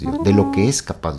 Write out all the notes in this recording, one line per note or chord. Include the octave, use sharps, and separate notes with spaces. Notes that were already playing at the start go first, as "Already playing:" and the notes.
C4
D4
E4
D4
C#4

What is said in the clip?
Dios, de lo que es capaz